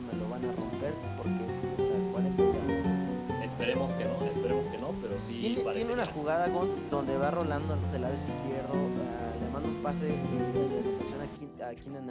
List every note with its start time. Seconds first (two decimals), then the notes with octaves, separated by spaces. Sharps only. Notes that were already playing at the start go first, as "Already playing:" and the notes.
0.12 F3 F4
0.35 F3
0.43 F#4
0.57 B2 E4
0.73 F4
0.80 B2
0.88 E4
1.03 G2 F4
1.26 F#3 F4
1.48 C3 F#4
1.63 F#4
1.71 D2
1.79 G4
1.94 F#3
2.16 F#3
2.38 D#2 G4
2.54 F4
2.61 C#3
2.69 A#4
2.84 F#3 A4
3.07 B3
3.29 C3 A4
3.52 D2
3.60 A#4
3.75 F3 C5
3.90 D5
3.97 C3
4.05 C#5
4.20 E3 G#4
4.36 G4
4.42 E2
4.50 G#4
4.65 G3 A4
4.88 G3
5.11 A2
5.33 A2
5.56 D2 G4
5.78 D2
6.01 E3
6.23 C#3
6.46 G3 F#4
6.61 G4
6.70 D#3
6.77 F4
6.92 D2 E4
7.07 E4
7.14 F3
7.22 F4
7.38 F#2
7.60 F#2
7.83 F2
8.05 D3
8.28 B2 F4
8.51 B2
8.73 F#3 F#4
8.96 E4
9.19 D#2
9.41 A3
9.64 A3 F4
9.86 F3
10.09 C3 F4
10.24 F4
10.32 B3
10.39 F#4
10.54 C#4 G4
10.70 G#4
10.77 A3
10.85 G4
11.00 G#3 F4
11.15 E4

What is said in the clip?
me lo van a romper porque, sabes, 40 yardas. Esperemos que no, esperemos que no, pero sí. Tiene, tiene una jugada, Gons, donde va rolando del lado izquierdo, ah, le manda un pase de, anotación a, Keenan